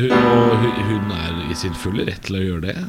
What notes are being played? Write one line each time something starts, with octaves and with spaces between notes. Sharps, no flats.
D2 B2 G3 B3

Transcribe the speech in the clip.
og hun er i sin fulle rett til å gjøre det.